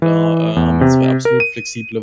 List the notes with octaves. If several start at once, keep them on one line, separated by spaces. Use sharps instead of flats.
E3
E2
C3
A#4
D#7